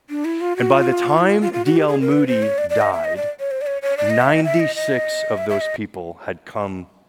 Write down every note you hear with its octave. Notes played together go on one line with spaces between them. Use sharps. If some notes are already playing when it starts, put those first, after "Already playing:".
D4
E4
F4
F#4
F4
E4
F4
F4
F4
F#4
G4
G#4
A#4
B4
C5
C#5
D5
D5
D#5
E5
D#5
D5
C#5
C5
D5
C#5
C#5
D5
D#5
E5
D#5
E5
D#5
D#5
E5
E5
D#5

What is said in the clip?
And by the time D.L. Moody died, 96 of those people had come